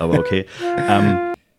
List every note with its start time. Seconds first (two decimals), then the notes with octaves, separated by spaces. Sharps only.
0.08 B4
0.59 F4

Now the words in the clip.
Aber okay. Ähm,